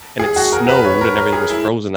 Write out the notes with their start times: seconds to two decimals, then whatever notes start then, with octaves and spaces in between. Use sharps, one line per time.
0.19 G#4
0.36 F#4
0.52 A#4
0.69 B4
0.85 C#5
1.01 A#4
1.17 A#4
1.33 G#4
1.50 E4